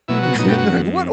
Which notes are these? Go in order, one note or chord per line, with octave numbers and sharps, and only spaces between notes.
B2 F#3 E4
F#4
B2 F#3 D#4
G4
F#4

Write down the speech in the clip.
And like, what Hmm.